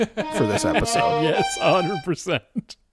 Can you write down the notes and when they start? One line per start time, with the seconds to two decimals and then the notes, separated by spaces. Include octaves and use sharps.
0.21 D#4
0.84 A#3
1.36 G5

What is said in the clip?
for this episode. Yes, hundred percent.